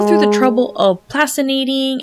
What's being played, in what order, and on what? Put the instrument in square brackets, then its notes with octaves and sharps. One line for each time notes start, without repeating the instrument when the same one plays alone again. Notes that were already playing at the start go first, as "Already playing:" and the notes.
Already playing: [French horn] G#3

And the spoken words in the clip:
through the trouble of plastinating